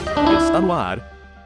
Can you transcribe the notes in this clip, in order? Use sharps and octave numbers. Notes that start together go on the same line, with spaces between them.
D#5
D4
E4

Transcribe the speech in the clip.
Está no ar.